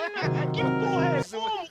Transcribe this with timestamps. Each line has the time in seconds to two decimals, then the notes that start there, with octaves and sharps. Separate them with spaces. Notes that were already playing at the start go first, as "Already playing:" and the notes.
Already playing: G#4
0.21 C3 D#3 F#3 C4 F4
0.58 C3 D#3 F#3 C4 F4 A#4
0.94 C3 D#3 F#3 C4 F4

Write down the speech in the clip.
que porra é? Como?